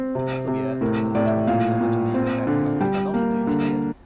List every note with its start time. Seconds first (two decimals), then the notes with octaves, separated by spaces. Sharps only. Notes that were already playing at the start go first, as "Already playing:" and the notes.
Already playing: C4
0.15 C3
0.48 C3
0.81 A2 A#4
1.15 A2 D5
1.25 E5
1.47 A#2 F5
1.81 A#2
2.14 C4
2.47 D3
2.81 G3 G5
3.14 A#3
3.47 D3